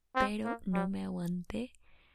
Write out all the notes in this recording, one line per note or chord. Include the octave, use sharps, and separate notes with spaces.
C4
A#3
G3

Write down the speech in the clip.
pero no me aguanté